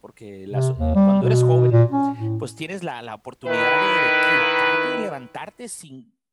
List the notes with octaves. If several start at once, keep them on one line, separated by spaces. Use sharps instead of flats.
C3
D#2
G3
B2
A#2
C#4
A2
D#3 E4 B4